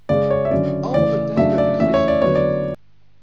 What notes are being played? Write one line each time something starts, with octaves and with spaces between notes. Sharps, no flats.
C#3 G#3 C#4 D5
C#5
E5
D3 F#3 C#4 D5
C#3 E3 A3 D5
C#3 F#3 A3 D4 E5
D5
E3 A3 C#4 E5
C#5
D5
D3 F#3 B3 C#5
D5